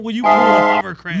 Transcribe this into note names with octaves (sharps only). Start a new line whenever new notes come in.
G#2 E5 F5 G#5 A5 C6 D#6